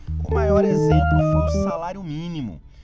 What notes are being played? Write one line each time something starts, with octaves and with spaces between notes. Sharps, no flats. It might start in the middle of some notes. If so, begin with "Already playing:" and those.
D#2
D#2 A4
G4
G3
A4
D#3
D#2 F5
D#3
D#5
D#2
D5
G3